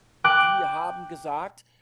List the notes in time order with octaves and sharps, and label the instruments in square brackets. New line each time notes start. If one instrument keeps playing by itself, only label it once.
[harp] G5 D6 F#6